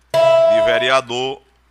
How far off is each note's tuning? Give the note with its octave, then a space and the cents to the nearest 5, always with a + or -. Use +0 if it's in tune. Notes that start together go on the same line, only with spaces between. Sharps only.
E4 +0